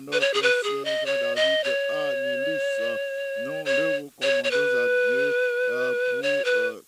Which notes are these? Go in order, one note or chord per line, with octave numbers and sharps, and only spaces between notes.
B4
C#5
G#4
B4
G#4
D#5
C#5
D#5
C#5
C#5
C#5
C#5
B4
C#5
B4